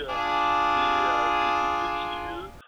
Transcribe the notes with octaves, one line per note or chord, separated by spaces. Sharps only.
D4 F4 G#4